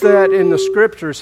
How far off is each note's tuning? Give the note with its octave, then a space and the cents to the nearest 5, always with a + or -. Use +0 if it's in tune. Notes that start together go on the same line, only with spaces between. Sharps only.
G4 -30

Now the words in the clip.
that in the scriptures,